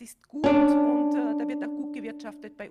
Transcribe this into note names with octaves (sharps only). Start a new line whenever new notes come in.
C#4 D4